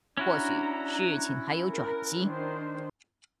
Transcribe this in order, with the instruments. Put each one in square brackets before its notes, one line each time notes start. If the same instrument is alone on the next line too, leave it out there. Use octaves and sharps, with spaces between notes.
[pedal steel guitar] C#4 E4 F#4 [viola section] D4 A#5
[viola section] A#4
D#3 D4 C5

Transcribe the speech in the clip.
或许事情还有转机。